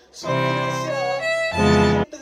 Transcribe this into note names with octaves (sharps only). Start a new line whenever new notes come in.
C3 E3 G3 C5
C#5
E5
F2 C#3 E3 G#3 B3 A5